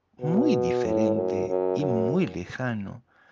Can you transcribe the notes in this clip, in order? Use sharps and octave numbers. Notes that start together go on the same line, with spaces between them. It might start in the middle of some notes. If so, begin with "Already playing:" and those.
B2
A2
F#2
F#2
F#2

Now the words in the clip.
muy diferente y muy lejano